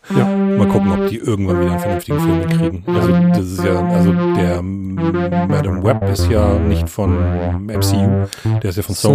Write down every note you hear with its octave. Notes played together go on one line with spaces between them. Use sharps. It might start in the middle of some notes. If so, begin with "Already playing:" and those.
G3
F3
D3
E3
F3
F3
E3
F3
F3
D3
F2
A2
G2
F2
E2
F2
G2
A2